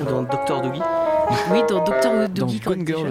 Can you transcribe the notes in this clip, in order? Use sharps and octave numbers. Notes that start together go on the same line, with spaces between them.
A2
C#4
F3
E4
D#4
G#4
D#3
D#4
C3
C3